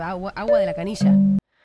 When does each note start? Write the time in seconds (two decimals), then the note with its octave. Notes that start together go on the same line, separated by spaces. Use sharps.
0.48 D5
1.01 D3 G3